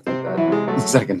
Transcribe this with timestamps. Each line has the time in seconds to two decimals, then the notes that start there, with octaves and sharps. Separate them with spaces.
0.07 C3 C4 C5
0.27 F#3
0.37 E3 E4
0.48 C3 G#3
0.68 F#3 A3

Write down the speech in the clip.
think that second